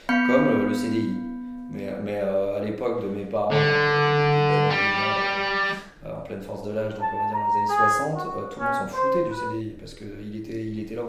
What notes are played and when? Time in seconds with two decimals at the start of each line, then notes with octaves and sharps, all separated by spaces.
0.09 B3 F5 B5 G6 C#7
3.52 D3
4.70 G3
7.01 A5
7.34 A#5
7.69 G#4
8.16 F#4
8.58 C#4
8.94 C5
9.30 B4